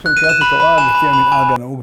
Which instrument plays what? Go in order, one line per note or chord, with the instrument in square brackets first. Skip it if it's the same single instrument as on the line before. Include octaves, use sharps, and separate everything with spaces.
[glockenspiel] F#6
D#7
F#6
E7
B5 F#7
B5
G#5 E7
B5
B5
G#5